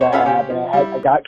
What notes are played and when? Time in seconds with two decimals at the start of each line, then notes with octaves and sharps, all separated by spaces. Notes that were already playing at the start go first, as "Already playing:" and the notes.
0.01 C5 C#5
0.13 C#4 F4 G#4 B4 E5 F5
0.25 C#3 C#4 G4 C5
0.50 F3
0.73 G3 E4